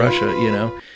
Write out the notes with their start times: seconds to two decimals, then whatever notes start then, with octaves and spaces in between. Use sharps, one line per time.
0.07 F4 B4
0.29 B4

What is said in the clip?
Russia? You know,